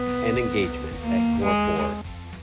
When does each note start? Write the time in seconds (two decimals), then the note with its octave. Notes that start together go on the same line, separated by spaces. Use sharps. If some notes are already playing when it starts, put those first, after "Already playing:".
Already playing: B3
1.01 A#3
1.44 G#3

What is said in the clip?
and engagement at Core 4.